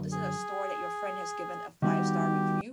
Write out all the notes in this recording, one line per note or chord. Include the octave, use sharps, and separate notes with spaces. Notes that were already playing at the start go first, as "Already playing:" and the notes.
Already playing: F#2 D3 F#3
G#4
D#3 G3 B3 D#4 F#4 G4